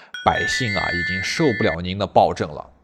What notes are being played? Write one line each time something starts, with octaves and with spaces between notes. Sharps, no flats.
F#6
A6
B6
C7